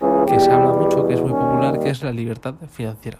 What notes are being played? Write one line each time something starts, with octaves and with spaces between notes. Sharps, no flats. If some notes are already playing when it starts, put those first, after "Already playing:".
Already playing: C#2 C#3 E3 G#4
E2 B2 G3 G4
D#2 D#3 G3 C#4